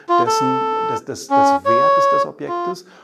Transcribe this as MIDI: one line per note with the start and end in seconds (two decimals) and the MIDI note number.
0.09 0.23 65
0.27 0.97 69
1.30 1.56 61
1.65 2.22 73
2.48 2.71 65